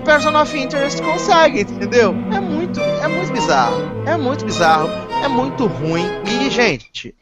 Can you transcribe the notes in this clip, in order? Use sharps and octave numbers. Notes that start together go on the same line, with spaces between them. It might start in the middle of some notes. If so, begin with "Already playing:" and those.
Already playing: A#2 G3 C4
D#5 D#6
E3 G#3 B3 D#5 D#6
C#5 C#6
C5 C6
A#2 G3 B3
D#3 G3 C4 D5 D6
C5 C6
A#4 A#5
B4 B5
A2 F#3 A3 C4
D#5 D#6
D#5 D#6
C3 E3 G#3 C4 A#4 A#5
G#4 G#5
D3 G3 A#3 G#4 G#5